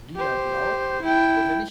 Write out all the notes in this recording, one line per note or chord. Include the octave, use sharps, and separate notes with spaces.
G4 C5
E4 G5